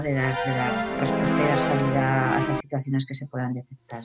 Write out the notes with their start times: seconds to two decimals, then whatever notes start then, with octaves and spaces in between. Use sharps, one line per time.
0.11 B4 F5 G5 A#5 G6 A6
0.45 G3 A3 F5
0.85 E3 G#3 C4
2.00 D#4 E4 G4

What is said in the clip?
De dar, de dar respuesta y dar salida a esas situaciones que se puedan detectar.